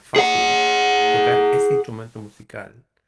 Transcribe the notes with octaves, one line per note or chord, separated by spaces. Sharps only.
G#4 F#5